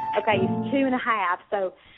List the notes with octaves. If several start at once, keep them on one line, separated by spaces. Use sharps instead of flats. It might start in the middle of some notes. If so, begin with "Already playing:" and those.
Already playing: A5
A#2 F3 A3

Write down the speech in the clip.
okay he's two and a half so